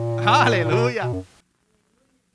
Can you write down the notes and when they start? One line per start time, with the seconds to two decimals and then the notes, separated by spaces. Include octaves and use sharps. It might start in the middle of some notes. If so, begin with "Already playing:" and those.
Already playing: A#2
0.64 A#2
0.71 B2
1.03 B2
1.13 F#2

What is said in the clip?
Aleluya.